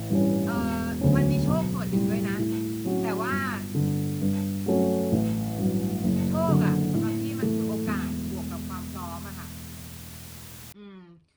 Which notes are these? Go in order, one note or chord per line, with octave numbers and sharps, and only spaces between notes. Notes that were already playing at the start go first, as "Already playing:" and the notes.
Already playing: A1
G2 E3 G3 C#4
E1
D2 D3 F#3 C#4
B1
A2 G3
A2
F#3 C#4 F#4
G1
G2 D3
G2
F#3 A3 C#4 F#4
A1
G2 F#3
F#1
F#2 D3
A2
E3 A3 E4
E1